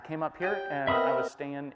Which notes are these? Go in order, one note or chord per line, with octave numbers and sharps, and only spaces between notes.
G4 C#5 F#5 G5
B3 C4 A#4 D#5 E5 B5 D#6